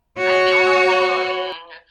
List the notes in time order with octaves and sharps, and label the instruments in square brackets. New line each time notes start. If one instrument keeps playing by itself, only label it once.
[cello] F#4 C#5